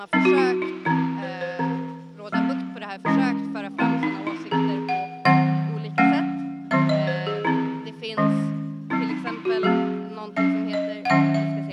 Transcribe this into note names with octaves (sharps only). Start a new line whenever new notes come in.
F#3 C4 D#4
F#4
E4
E4
E3 C4 E4
C5
C5
E3 C4
F#3 A3 C4
E3 G#3 C#4 E4
E3 A3 C4 E4
D#4
E4
E3 C4 G#4
F#5
D#3 F#3 C4 F#5
F#3 A3 C#4 F#5
D#3 F#3 C4 E5
D#5
C5
G#4
E3 C4 E4
D#3 G#3 C#4
F#3 C4 E4
D#4
E4
F#4
F#3 A3 C4 G#4
F#3 C#4 E5
D#5
F#5
D#3 F#3 C#4 E5
E5